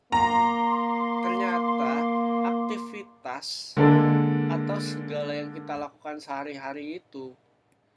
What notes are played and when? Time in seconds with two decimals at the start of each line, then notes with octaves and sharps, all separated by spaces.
0.12 A#3 A#5 C6 D6
3.77 D3 G#3 A#3 D4 A4 A#4